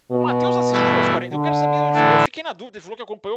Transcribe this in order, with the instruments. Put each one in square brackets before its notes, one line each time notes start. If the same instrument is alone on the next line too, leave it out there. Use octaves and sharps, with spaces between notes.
[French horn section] B2
[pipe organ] G2 E3 A3 E4
[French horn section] D3
[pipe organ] A2 E3 A3 D4